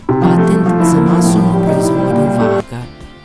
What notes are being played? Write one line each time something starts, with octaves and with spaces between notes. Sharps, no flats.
C3
F3
A3
A3
F3
E4
A#3
F3
A2
A2
G3
D#4
E4
G3
A#2
G3
A3